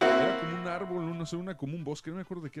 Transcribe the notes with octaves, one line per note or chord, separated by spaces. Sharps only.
A#3 C4 E4 F#4